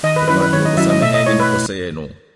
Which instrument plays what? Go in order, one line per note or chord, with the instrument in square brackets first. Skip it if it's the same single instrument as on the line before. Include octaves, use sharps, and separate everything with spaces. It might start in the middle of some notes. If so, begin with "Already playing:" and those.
[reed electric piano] D#3 [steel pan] D#5
[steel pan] B4
[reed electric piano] F#3 C#4 E4 [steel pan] B4
[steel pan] B4
[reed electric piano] D#3 [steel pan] C#5
[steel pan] D#5
[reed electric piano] F#3 C#4 E4 [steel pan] E5
[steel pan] D#5
[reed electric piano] B2 [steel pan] E5
[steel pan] D#5
[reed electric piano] A3 E4 [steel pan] C#5
[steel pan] B4